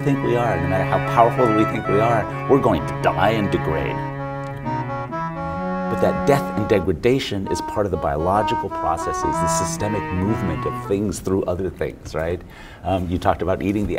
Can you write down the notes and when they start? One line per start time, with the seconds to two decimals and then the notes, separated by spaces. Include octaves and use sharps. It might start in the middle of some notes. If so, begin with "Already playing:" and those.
Already playing: C#3
0.15 C#6
0.20 B5
0.44 G#5
0.67 G#5
0.91 F#5
1.04 E5
1.17 F#5
1.28 D#5
1.37 E5
1.75 F#5
1.84 C#3 E5
2.21 E4
2.31 C#3 F#4
2.73 D#4
2.78 E4
3.01 D#4
3.25 C#4
3.48 C#4
3.71 D#4
3.79 C#4
3.86 D#4
4.18 C#4
4.65 B2 D#4
4.88 C#4
5.11 E3 E4
5.35 C#4
5.59 F#3
7.45 D#4
7.92 C#4
8.18 C#4
8.34 C#4
8.39 D#4
8.70 E4
8.96 E4
9.01 F#4
9.22 D#4
9.33 E3 E4
9.79 D#3 D#4
10.16 D#4
10.26 B2 E4
10.57 F#4
10.84 A4